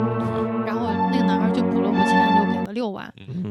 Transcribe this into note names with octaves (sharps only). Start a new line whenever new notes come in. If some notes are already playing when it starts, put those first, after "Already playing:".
Already playing: A#2 A3
F#2 F#3 A#3 A5
A5